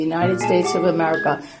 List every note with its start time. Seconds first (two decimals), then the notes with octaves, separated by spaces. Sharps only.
0.21 A#2
0.41 G#3 G#5 A5 B6 C7
0.63 G4 F#5 D6
1.14 G#6